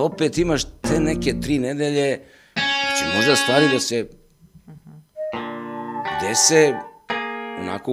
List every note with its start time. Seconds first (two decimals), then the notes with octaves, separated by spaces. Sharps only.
0.12 G3
0.37 D1
0.84 F1 A#2 F3
2.58 C#4
5.17 D#5
5.33 A#2 D3 A5
6.05 G3 F#4
7.10 A#3 G#4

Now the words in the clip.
opet imaš te neke tri nedelje, Znači, možda stvari da se dese onako